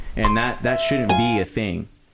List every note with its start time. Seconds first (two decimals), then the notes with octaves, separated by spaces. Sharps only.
0.25 C6
0.65 E5
1.09 F4 G#5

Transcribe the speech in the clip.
And that that shouldn't be a thing.